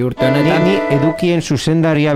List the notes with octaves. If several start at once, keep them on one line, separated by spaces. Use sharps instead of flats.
D4 D#4 A4 B4 E5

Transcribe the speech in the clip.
urte honetan... Ni, ni edukien zuzendaria